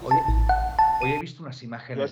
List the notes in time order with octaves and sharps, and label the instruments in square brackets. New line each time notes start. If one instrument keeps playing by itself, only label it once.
[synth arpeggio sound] A5
A1
F#5
A5
D#7